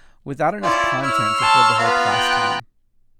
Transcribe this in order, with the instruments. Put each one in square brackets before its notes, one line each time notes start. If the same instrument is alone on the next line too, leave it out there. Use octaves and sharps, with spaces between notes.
[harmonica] C#4 F4 D5 [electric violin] E4
[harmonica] C#5 E6 F6
[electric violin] A5 C6
[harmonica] B3 F4 A#5 [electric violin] F5
[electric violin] G5 F#6